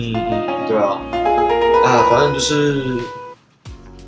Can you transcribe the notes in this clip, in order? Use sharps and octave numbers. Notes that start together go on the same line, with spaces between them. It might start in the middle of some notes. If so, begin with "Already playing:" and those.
F4
D#4
C#4
F4
G#4
G#4
A#4
A#4
B4
A#4
B4
B4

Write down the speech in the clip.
嗯嗯，对啊，啊，反正就是，